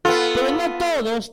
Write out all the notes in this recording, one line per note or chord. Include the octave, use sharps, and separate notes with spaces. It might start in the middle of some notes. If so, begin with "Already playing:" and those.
B3 F4 A4